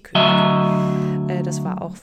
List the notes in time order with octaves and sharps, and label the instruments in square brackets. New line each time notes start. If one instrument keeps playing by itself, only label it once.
[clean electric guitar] D2 F#3 D#5 E5